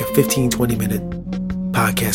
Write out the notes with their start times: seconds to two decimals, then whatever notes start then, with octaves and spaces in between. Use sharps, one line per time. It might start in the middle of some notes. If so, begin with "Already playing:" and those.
Already playing: C5
0.09 A3
0.28 A#3
0.48 A3
0.73 F#3
0.97 F3
1.23 F#3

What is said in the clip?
a 15, 20 minute podcast